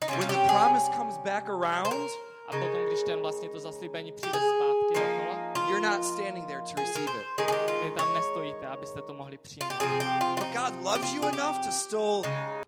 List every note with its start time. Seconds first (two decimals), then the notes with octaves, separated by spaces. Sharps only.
0.02 D#4
0.08 C3 G3 C#4 F4
0.21 F4
0.29 G4
0.49 G#4
1.85 C5
1.91 A#4
2.52 C#3 G#3 D#4
4.23 G4
4.33 G#4
4.95 F3 A#3 D#4
5.55 F4
6.77 G#4
6.95 A#4
7.07 C5
7.38 D#3 G#3 D#4 G#4
7.48 G#4
7.52 G4
7.68 F4
7.99 C#5
9.61 F4
9.70 G4
9.80 C3 F3 C4 G#4
10.00 G4
10.21 F4
10.37 F4
10.41 D#4
10.95 G4
11.02 F4
11.22 G#4
11.33 G4
12.23 C#3 G#3 D#4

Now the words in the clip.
When the promise comes back around, a potom, když ten vlastně to zaslíbení přijde zpátky okolo, you're not standing there to receive it. Vy tam nestojíte, abyste to mohli přijmout. But God loves you enough to still